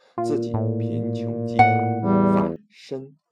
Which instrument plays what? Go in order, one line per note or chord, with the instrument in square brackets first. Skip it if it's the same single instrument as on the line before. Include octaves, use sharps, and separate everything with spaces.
[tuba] A#2 [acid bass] F4
[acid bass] A2
[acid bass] A2 [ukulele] F#5
[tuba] E2 [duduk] G3